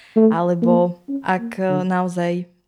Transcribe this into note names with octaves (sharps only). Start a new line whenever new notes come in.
A3
A#3
C#4
A#3
D3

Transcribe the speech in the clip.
alebo ak naozaj